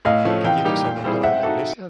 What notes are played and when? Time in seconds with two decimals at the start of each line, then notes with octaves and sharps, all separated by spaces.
0.05 A2 D#5 F5
0.25 F3 A3 C#4
0.44 E3 F5 G5
0.64 G3 A#3 D#4 G4
0.84 A#2
1.04 G3 C4 E4 G#4
1.23 C4 E5 F#5
1.43 D#4 F#4 A4